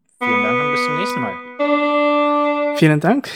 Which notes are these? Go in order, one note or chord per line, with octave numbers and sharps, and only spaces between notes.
B3
D4